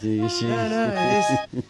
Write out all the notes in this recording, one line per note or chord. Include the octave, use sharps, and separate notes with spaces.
F4
D#5 G#5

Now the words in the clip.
Sí, sí. No, no, es...